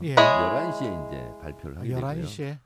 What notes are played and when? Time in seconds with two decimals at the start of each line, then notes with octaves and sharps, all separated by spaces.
0.17 G#3 E4 G#4 C#5 D#5